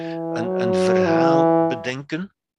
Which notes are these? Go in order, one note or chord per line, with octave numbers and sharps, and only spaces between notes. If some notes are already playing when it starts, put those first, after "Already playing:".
Already playing: E3
F#3
E3